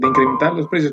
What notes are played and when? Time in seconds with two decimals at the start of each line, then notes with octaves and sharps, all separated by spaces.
0.03 D6
0.15 C6
0.26 B5